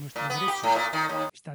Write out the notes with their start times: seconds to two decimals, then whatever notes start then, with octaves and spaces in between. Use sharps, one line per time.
0.16 A#2
0.30 B3
0.48 G4
0.63 A2
0.76 A#2
0.93 D#3
1.09 D#2